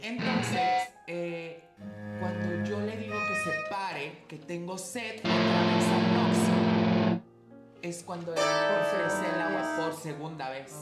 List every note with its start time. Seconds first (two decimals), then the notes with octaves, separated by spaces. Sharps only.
0.19 F2 A3
0.35 A#2 G#3
0.52 C5 F#5
1.82 G#2
3.10 D#5
5.25 A2 F3
8.36 D#4 E4 G4 A4 D5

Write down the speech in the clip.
entonces, eh, cuando yo le digo que se pare, que tengo sed otra vez a un oxo, es cuando él a mí Por me ofrece el agua vez. por segunda vez.